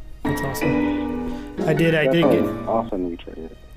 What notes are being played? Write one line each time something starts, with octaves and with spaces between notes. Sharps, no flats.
F2 A#6
E2 D4 A#4 B4 B6 D#7
F#3 G#3 F4
F#6 A#6 C#7
G2 G#3 C#4 C5 D5 D6
A#2 E4